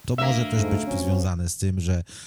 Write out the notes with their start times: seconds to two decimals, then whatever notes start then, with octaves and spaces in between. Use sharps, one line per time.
0.18 D2 A#3 E5
0.56 G#2 A3
0.87 F3 F#3 C4 C#4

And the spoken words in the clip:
To może też być związane z tym, że,